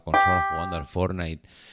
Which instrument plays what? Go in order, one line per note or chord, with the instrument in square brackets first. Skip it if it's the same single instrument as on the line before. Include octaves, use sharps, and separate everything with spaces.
[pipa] G4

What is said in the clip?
consola jugando al Fortnite,